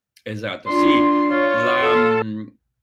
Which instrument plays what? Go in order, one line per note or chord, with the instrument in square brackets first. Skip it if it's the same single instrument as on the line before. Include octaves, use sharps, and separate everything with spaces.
[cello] D4 F4 [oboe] C6
[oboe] F4 [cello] C#5
[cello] A4